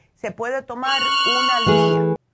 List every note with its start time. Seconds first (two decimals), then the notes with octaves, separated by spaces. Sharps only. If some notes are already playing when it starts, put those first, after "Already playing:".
0.86 C#6 F6 F#6
1.66 E3 A3 G#4